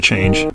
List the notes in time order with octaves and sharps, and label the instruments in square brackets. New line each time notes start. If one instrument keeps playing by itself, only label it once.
[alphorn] D#3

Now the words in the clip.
change.